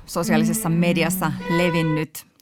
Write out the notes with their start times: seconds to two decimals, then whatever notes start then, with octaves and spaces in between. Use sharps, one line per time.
0.24 A3
0.75 F#3
1.42 B4